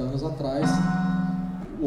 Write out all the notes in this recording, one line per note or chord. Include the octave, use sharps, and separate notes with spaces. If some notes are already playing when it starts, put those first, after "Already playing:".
E3 F#3 C4 F#5 C6 F#6